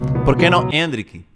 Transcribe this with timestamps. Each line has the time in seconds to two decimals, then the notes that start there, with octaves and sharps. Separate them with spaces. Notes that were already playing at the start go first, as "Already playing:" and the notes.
Already playing: C#2 B2 F#3
0.15 B3
0.39 F#3